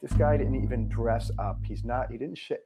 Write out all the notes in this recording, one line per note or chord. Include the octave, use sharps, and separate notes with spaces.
G1 G#2